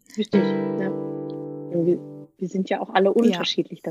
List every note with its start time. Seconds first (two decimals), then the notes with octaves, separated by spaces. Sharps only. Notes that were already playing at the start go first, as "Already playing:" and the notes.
0.33 D3 G3 E4 A#4 B4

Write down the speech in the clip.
Richtig, ja. Wir sind ja auch alle unterschiedlich, ja.